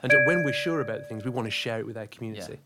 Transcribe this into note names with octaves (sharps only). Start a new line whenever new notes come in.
D5 G#6 D7